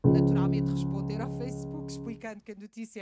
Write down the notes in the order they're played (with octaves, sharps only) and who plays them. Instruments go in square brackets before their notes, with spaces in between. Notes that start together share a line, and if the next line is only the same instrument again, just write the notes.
[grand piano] C#2 F3